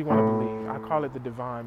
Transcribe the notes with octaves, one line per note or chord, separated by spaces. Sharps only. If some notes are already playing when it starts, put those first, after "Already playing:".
A2